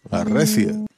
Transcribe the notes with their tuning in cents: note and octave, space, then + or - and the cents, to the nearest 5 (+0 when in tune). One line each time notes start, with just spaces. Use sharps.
G#3 +45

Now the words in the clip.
Arrecia.